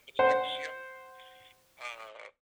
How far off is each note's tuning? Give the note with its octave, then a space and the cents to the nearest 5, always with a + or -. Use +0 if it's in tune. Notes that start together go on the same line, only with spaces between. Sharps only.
C5 +0 F#5 +15